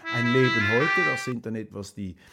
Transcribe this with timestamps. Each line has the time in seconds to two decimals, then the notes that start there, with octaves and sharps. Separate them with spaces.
0.05 E4
0.24 E4
0.43 E4
0.61 F4
0.79 G4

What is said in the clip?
Ein Leben heute, das sind dann etwas die